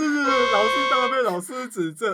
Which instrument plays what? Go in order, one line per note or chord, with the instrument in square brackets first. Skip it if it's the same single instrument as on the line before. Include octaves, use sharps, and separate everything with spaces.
[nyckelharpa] C5 C#6